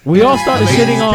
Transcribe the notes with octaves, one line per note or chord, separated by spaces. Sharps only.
G3
F4 G#5 B5
G#2 D#5
C3 C#4 G4 G#4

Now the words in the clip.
we all started like, shitting just on.